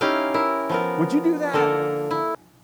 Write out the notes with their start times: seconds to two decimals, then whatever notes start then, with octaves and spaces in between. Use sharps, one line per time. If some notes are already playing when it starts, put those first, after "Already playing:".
0.01 C#4 D#4 E4 G4 F5
0.34 E4 A#4
0.69 F3 B3 A#4
1.53 D3 A#3 A4 A#4
2.11 E4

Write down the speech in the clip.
Would you do that?